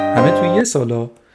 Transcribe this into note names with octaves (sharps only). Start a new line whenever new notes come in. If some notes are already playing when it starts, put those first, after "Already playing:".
Already playing: G2 D#5 G5
G3 C5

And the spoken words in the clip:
همه توی یه سالا.